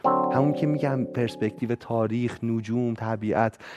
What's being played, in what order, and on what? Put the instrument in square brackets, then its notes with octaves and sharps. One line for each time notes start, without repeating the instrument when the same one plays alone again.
[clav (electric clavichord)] D3 F#3 C4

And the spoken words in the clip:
همون که میگم پرسپکتیو تاریخ نجوم طبیعت